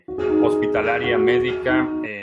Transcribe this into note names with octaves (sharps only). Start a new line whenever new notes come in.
F#4
G#4
D#4
G#4
F#4
D#4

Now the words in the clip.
hospitalaria médica,